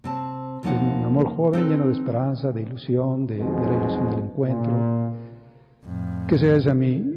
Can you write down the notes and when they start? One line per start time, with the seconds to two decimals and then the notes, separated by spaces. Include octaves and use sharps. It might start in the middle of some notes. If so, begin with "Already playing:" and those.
0.04 C3 C4 A5
0.63 D#2 F3 A#3 D#4 F4 F#5
1.53 C4 D#4 A4 B4
3.39 B1 F2 G#2 B2 G#3
4.46 A#2
5.85 F2 A2